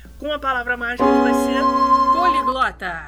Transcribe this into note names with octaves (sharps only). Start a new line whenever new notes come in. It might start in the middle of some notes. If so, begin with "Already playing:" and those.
B3 C#4 G#4 C6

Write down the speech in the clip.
com a palavra mágica que vai ser Poliglota.